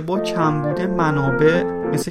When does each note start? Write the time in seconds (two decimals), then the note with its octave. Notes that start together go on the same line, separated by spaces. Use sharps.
0.14 F3 A3 D#5
0.42 A#2
0.63 D5
0.71 F3 A3 C5
0.98 F2 A#4
1.27 C3 F3 A#3
1.54 F2 A4
1.83 C3 F3 A#3